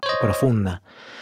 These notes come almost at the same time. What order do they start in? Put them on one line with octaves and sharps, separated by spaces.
C#5 C5 D#5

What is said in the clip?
profunda